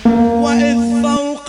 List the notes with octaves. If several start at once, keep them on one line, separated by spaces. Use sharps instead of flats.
A#3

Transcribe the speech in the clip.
وإذ فوق